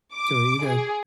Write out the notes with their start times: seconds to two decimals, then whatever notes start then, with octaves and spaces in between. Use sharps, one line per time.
0.14 D6
0.65 G#4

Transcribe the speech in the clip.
就一个